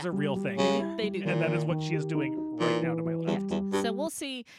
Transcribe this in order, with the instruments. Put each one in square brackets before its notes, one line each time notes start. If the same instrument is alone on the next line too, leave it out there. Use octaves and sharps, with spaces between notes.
[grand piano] G3
G3
[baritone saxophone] C#3 [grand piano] G3
[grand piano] E4
G3
[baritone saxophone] A#2 [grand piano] D#3
[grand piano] D#3
D#3
G4
D#4
D#4
[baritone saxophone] A#2 [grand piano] E3
[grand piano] E3
E3
[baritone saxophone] E2 [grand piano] G3
[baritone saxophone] E2 [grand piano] G3
[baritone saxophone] G2 [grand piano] G4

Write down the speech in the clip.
is a real thing. they do. They do. and that is what she is doing right now to my left. Yeah. So we'll see.